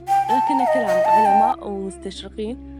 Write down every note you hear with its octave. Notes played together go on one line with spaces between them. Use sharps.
G5
A5
A#5
F#5
D#5
D#5
A5
G5